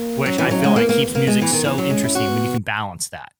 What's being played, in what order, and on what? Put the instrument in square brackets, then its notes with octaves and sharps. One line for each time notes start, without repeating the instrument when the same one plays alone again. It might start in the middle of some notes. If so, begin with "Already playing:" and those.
Already playing: [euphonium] A#3
[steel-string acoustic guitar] F#3 [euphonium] C#4
[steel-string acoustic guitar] E3
F#3
G#3
[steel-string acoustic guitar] A#3 [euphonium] B3
[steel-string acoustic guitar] A#3
A#3
G#3
E3
D#3
E3
[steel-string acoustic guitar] F#3 [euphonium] C#4
[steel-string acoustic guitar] G#3
E4
F#4
[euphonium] B3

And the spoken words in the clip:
which I feel like keeps music so interesting when you can balance that.